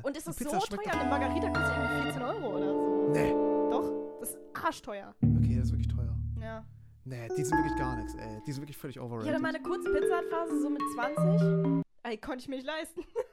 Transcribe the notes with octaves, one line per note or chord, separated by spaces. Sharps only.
E2 B3 D4 G#4 E5
D3 F5 A#5 F6
G#2 D4 F4 A4
D1 A2 D3 A#3
F#4
A#1 D#4 E4
C4
F4
G4
A4
G#4
D4
C#6
D5
E3
G4
C#4